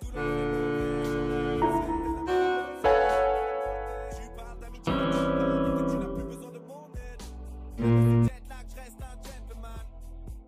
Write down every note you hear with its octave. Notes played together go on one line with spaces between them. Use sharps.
A#2 D3
C#2 E4 A#5
C4 D4 F#4
A4 B4 C#5 F5 F#5 G#5
E3 G3 C4 C#4
A#2